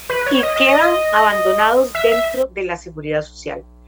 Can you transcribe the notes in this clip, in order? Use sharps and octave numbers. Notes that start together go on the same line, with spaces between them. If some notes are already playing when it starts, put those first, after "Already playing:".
B4
C#5
D#5
D#5
D#5
D#5
E5
E5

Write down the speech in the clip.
y quedan abandonados dentro de la seguridad social,